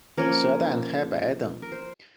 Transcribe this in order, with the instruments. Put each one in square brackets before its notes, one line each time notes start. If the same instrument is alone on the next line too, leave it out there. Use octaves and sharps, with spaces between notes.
[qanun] F3 A#3 C#4 A#4 C#5
A#4
C5